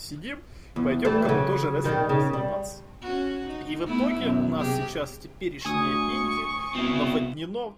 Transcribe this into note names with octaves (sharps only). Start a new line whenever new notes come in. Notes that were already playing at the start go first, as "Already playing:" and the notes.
E2
E3 G3 A3
C#3 F#3
D#3 G3
C#3
G3
C#4 F#4
D#4
A3 B3 E4
F#2 B2
C3 G4 G#4
D2 G#5 C#6 D#6
B2 C4 E4